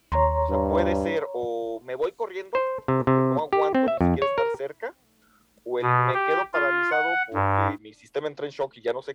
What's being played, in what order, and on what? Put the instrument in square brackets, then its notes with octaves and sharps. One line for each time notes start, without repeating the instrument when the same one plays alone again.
[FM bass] D#2 [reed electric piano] C#5 A#5 C6
[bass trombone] G2
[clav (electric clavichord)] C5
C3
C3
G4
C4
E5
F2
C#5
A#4
[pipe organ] B2
G4
F4
F#5
G2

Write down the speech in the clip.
O sea, puede ser o me voy corriendo porque no aguanto ni siquiera estar cerca, o el me quedo paralizado porque mi sistema entra en shock y ya no sé